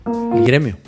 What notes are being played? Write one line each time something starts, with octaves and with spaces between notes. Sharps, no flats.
A#3
F4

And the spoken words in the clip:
El gremio.